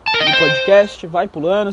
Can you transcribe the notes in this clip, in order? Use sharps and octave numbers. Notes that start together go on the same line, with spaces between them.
A5
A#4
D#5
G5
C5